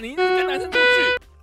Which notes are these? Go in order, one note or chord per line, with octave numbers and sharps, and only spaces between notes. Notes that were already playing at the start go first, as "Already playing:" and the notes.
F#4
B4